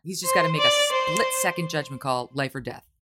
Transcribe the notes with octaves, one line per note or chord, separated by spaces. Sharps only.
C5
D5
C5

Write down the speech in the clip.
He's just got to make a split second judgment call, life or death.